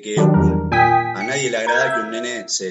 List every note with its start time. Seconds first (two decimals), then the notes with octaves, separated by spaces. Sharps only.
0.17 D#3 F#3 G3 D4
0.34 E2 A#4
0.71 A#2 G5 G#5 D#6 B6
1.20 C#7
1.67 A#4 G6 G#6
1.81 E5